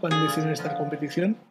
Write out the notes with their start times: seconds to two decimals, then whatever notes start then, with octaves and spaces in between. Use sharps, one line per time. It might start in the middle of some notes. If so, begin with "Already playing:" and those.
0.11 D3 G#4
0.27 F3 B3 F4
0.43 D3
0.58 F3 B3 F4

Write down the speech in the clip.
cuando hicieron esta competición.